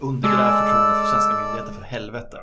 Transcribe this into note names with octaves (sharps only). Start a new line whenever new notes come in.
G#3 A4 D5 E6